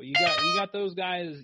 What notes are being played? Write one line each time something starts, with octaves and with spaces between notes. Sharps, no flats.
F5
D#5
D#5